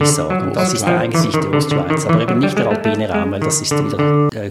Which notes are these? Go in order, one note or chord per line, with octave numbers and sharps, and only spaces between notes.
D3
F#3
F#3
F3
E3
D#3
D3
D3
D#3
E3
F#3
G3
G#3
A3
A3
G#3
D#3
D3
D3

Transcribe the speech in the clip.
ich sagen. Das ist eigentlich die Ostschweiz, aber eben nicht der alpine Raum, weil das ist wieder äh,